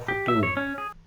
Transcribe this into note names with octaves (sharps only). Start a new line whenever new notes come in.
G4
E5
C#5
C#4
G#4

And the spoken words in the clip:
futuro.